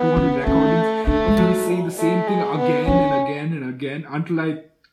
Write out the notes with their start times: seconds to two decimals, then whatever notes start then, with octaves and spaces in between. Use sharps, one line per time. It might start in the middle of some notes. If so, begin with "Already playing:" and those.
Already playing: B3
0.17 C#4
0.47 A3 C#4
1.07 A3 D4
1.28 G#3
1.37 F#3
1.98 A3
2.27 G#3
2.58 B3
2.88 C#4 D4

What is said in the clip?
two hundred recordings of me saying the same thing again and again and again until I